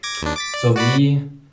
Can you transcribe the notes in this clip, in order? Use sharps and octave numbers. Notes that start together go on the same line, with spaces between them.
D6 G#6 A#6
D#2 D4
D6 A6 B6
D5
F#4 D5 B5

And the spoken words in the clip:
Sowie